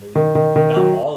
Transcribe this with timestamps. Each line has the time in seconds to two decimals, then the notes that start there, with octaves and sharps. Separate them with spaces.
0.15 D#3
0.35 D#3
0.56 D#3
0.77 F#3